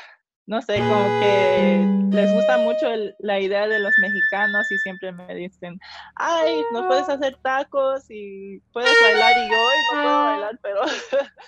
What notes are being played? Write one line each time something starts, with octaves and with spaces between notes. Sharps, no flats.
A#2 G#4 B4
G3
D#5
A6
A#4
F#4
A#4
F#5
A#5
D4